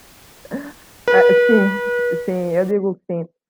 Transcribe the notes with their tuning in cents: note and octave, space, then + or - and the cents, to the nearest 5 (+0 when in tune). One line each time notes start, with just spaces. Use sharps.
B4 -35